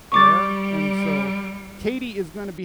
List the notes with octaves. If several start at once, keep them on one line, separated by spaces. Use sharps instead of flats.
G3 C#6 D6 A6